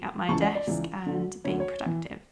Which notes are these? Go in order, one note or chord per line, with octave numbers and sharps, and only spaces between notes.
C#2 C#3 E3 A5 C#6
D5 F#5
D5
C#2 C#3 E3
D2 D3
D2 D3 C#5
C#5
E3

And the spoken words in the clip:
at my desk and being productive.